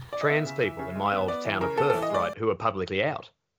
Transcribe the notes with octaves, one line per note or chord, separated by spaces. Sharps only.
D5
D#5
B3 E5
C#3
E3
C#3
G#3
B3
B3 D5
E3
C#3 A#4
B3 A4
E3 A4
D#5
G#3 D5